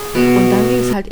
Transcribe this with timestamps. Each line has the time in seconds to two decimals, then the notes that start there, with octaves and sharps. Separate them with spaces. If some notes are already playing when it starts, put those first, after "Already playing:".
Already playing: G#4
0.15 B2 B3 B4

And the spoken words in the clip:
Und dann ging es halt